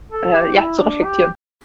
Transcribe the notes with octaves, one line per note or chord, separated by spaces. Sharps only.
A4
G4
E4
D4
G4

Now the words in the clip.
äh, ja, zu reflektieren.